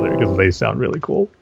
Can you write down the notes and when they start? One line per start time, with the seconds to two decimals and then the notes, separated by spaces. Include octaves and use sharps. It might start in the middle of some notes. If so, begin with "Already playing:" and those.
Already playing: E3 G3 C4